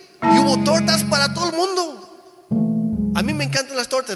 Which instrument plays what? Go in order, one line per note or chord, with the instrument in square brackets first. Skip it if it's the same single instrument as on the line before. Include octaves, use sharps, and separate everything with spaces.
[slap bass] F#1 [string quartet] G#3 [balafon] A#3 E4 A5
[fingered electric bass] B2 E3 A3 A#3
C#2 G#2 F#3 G#3
C#3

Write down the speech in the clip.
Y hubo tortas para todo el mundo. A mí me encantan las tortas.